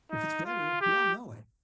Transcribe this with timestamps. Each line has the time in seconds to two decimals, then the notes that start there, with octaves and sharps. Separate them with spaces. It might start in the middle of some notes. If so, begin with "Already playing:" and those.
0.11 D#4
0.46 F4
0.81 G4